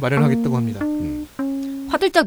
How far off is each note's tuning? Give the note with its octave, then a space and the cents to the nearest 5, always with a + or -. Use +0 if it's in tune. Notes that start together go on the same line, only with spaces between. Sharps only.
A#3 -10
D4 +40
C#4 -25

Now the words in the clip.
마련하겠다고 합니다. 화들짝